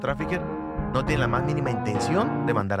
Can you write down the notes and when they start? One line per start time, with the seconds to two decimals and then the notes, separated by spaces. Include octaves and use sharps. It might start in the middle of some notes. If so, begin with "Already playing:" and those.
Already playing: G#3
0.09 B3
0.20 D#2 A#3
0.49 D3 D#3
0.78 D3 G#3
1.07 F2 B2
1.36 F3
1.66 B3
1.87 G#2
1.95 F#2 A#2
2.24 D3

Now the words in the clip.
trafficker no tiene la más mínima intención de mandar